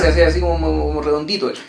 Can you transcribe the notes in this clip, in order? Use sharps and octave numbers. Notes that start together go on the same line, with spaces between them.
C#2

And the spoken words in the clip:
Que sea así como, como redondito.